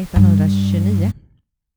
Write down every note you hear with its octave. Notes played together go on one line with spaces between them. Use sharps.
G2